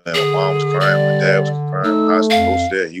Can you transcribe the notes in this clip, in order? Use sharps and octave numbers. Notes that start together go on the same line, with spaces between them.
D3 G#4
G3 D5
A3 D#4 E6
F2 F5